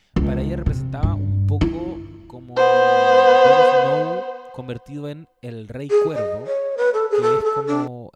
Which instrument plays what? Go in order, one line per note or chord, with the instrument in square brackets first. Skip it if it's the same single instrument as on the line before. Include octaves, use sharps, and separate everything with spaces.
[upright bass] C#2
C3
G2
E4
[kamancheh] B3 C5
[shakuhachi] G#4
D#5
C#5
B4
A4
G#4
A4
A4
D4